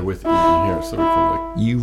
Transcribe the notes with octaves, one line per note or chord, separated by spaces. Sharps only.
E4
E4